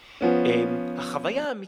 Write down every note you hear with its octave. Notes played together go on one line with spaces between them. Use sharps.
F3 B3 C#4